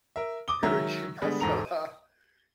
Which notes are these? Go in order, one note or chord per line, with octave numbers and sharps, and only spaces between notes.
A#4 E5
D6 D#6 G7
D#3 F#3 G#3 E5 A#5
D3 G3 G#3 B3
E1 G#2 A4 A#5 F7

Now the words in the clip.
garotinho parcelar